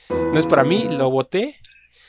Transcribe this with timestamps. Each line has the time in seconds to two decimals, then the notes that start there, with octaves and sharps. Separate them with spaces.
0.10 E2 B4
0.33 C#3
0.55 B3
0.77 C#3